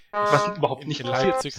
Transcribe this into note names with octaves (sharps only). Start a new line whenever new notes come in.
G#3
C4